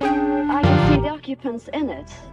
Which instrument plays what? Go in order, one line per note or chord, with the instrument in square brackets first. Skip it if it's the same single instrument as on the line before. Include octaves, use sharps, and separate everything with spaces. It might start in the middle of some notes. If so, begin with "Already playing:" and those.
[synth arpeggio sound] C#4 G#4 G5 [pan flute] D4
[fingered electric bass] F#2 [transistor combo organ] D3 F3 [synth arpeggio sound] G4 A#4
[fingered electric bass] A1